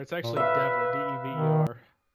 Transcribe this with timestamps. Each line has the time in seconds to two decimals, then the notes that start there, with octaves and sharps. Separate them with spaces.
0.23 A#2
0.36 B4 E5 F5
1.32 D#3